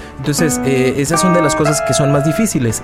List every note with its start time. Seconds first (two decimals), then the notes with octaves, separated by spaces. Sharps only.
0.39 B3
1.14 D#4 G4
1.65 E5 F5 G#5 C6 F6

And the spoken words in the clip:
Entonces, eh, esas son de las cosas que son más difíciles.